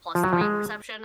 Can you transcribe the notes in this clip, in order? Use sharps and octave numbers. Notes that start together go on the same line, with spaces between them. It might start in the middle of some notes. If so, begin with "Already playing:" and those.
F3
F#3
F3
G#3